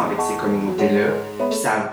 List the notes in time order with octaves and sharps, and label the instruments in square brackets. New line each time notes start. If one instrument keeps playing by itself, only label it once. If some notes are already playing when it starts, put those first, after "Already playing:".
Already playing: [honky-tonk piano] E2
[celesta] G#4 D#5 F#5 A5 C#6
[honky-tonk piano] F#3
[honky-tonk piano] G#2 G#3 [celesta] A4 C#5 F#5
[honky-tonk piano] B3 [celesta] G#4 C#5 E5 B5
[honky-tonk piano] A3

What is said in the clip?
avec ces communautés-là. Puis ça,